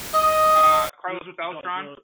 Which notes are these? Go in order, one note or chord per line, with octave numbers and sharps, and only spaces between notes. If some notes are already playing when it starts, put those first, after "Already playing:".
D#5